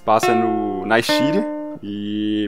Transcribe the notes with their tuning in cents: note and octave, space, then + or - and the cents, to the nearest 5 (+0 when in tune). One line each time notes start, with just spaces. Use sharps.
F#4 -40 E5 +25
D4 +40 C5 -15